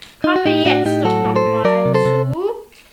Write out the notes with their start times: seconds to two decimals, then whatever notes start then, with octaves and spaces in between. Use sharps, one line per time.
0.24 D#4
0.36 F#4
0.46 A2 D#4 G4
0.65 A2 D4 F#4
0.85 A2 D#4 G4
1.05 F#3 F#4 A4
1.25 A2
1.36 A4 C5
1.46 A2
1.65 F#3 A#4 D5
1.86 C3
1.94 A4 C5
2.05 C3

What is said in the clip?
Kommen wir jetzt doch nochmal zu.